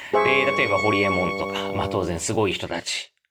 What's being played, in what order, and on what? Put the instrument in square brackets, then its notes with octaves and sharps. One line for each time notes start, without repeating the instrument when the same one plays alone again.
[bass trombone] G2 [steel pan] G#4 C5 E5 [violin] C#6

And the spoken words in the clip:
で、例えばホリエモンとか、まあ当然すごい人たち。